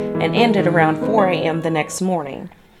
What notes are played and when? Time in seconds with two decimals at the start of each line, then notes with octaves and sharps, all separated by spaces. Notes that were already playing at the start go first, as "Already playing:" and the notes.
Already playing: E3 G#3 B3
0.15 E3
0.36 G#3 A#4
0.58 D#3
0.80 D#3
1.01 C4 B4
1.18 C#5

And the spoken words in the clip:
and ended around 4 a.m. the next morning.